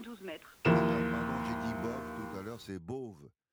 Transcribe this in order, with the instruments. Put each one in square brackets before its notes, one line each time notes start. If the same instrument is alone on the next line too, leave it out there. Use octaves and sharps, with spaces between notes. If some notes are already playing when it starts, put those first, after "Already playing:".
[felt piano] D#2 E3 F3 A#4 E7